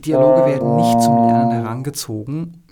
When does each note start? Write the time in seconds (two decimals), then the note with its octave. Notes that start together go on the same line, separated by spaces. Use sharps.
0.12 C3
0.60 A#2